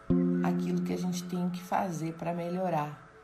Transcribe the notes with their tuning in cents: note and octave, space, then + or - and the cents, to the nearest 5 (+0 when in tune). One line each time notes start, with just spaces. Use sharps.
F3 +30 C4 +5